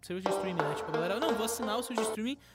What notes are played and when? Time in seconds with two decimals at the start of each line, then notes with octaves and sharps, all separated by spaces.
0.26 G3
0.59 A3
0.94 A#3
1.22 A3
1.29 A#3
1.62 C4
1.98 A3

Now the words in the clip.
serviço de streaming, né? Tipo, a galera, não, vou assinar o serviço de streaming